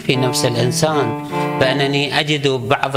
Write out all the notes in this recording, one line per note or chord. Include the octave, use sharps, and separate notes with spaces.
D3
E3
D3
D3 F3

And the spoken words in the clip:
في نفس الإنسان. فأنني أجد بعض